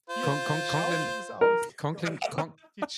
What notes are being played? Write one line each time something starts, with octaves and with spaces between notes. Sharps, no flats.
F4 C5
A#4